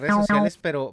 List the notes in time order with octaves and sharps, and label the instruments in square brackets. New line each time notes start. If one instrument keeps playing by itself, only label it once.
[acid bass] G#3
G#3